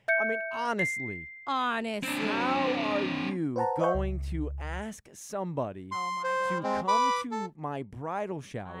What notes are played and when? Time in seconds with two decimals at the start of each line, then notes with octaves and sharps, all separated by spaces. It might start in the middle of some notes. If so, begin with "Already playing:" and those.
0.08 E5 G6 C#7
0.79 C7
2.03 C4 D4
3.56 B4 C5 F#5 A5 A#5
3.80 C5 D#5 E5 F#5 C#6 G6
3.95 C#2
5.92 C6
6.24 C5
6.63 G#3 C4
6.88 B4 B5 D6
7.31 A4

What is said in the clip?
I mean, honestly, Honestly. how are you going to ask somebody Oh my to come to my bridal shower?